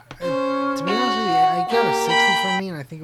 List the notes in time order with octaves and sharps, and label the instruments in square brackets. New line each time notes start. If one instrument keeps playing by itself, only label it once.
[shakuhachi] C#4 [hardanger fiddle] C5
[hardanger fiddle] F#4
[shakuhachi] F#5
[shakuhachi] A#3 [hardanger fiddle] G4
[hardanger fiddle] G5 B5